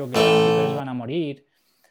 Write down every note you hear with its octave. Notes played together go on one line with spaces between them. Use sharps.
A1 A3 G5